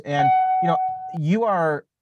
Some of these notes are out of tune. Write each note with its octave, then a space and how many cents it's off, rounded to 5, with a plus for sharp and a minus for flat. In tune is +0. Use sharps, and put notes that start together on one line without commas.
F#5 +20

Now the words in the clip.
And you know, you are